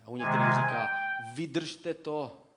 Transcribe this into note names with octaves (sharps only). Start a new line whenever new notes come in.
C3 D#3 G#3 G#5
G5